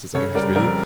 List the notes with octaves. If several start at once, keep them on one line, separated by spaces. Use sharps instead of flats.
C#3 A4 C#5
G3 A#4 D5
F2 A#4 D5